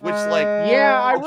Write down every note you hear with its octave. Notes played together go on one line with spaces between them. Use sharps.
G#3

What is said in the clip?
Which like, yeah, I okay.